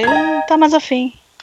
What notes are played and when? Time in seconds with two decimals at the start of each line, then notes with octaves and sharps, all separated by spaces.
0.03 G#6
0.07 A#5
0.11 D#5
0.15 G5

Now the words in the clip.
Ele não tá mais afim.